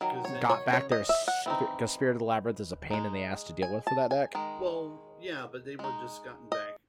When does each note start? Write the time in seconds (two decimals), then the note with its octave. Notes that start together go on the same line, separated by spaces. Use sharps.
0.01 D#3 F#3
0.25 C#5
0.50 C#5
0.73 C#5
0.92 D#5
1.09 E5
1.28 F#5
1.46 E3 C4 D#4
2.91 G#3 D#4
3.62 G#5
3.87 A5
4.11 G#5
4.35 D#3 G#3
5.79 G#3 D#4
6.52 D#5